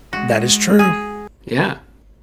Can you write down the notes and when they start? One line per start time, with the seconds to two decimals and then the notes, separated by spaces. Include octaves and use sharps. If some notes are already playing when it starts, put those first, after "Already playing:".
0.12 G#3 F#4
0.79 G#4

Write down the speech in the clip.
that is true. yeah,